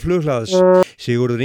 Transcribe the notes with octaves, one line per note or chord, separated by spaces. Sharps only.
F#3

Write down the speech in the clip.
flughlaðs. Sigurður